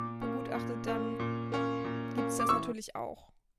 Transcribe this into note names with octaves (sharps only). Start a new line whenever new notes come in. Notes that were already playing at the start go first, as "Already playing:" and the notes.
Already playing: A#2 D6
A#3 C#4
A#2
A#3 C#4
A#2
A#3 C#4
A#2
A#3 C#4
D6
E3 C#6 E6